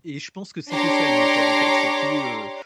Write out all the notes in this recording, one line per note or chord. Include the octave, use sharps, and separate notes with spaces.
D4 G4 C#5 A#5 C6 D6